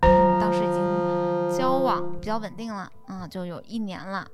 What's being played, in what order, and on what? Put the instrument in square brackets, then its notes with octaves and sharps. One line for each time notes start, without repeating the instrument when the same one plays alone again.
[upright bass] D#3 F#3 [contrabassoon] F3 [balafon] C5 [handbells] A#5